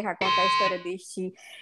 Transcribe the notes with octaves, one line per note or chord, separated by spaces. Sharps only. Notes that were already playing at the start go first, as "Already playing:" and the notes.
A4 C6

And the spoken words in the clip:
A contar a história deste,